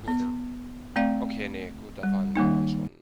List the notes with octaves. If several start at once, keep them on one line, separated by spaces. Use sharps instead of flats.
B3
A3 C4 D5 F5
G3
D#3 G3 A#3 D#4